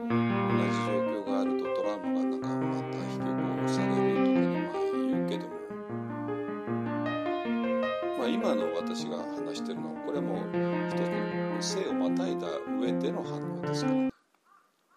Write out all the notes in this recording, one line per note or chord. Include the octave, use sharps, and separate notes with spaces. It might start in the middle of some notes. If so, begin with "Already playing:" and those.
Already playing: A#3
A#2
G3
A#2
A#3
C5
D#4
C4
G4
C5
D#4
C4
G4
C3
D#3
C3
G3
C3
D#3
C3
G3
G4
C4
F3
D#4
G4
C4
F3
D#4
G#4
G#3
A#2
D4
G#4
G#3
A#2
D4
D#5
F4
A#3
C5
D#5
F4
A#3
C5
G#4
A#3
D#3
D4
G#4
A#3
D#3
D4
F3
G#3
F3
D#4
F3
G#3
F3
D#4
G#4
C4
F3
F4
G#4
C4
F3
F4
D3
F3
D3
C4